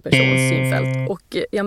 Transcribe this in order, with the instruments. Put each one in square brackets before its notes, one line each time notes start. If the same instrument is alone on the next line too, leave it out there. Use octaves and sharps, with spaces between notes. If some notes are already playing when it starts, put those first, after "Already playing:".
[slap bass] C3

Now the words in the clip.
persons synfält. Och jag